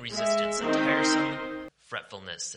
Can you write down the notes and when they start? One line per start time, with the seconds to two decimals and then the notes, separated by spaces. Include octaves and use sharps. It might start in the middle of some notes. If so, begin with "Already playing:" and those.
0.12 G#3 E5
0.60 D#3 C4 D#4 A#4 C5 D#5